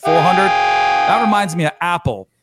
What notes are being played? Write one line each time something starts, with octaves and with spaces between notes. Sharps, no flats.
G#4 F5 G5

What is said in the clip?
400. That reminds me of Apple.